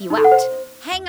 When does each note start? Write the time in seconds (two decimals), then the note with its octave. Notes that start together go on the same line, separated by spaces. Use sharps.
0.10 D#4
0.17 A4
0.24 F#5
0.32 C5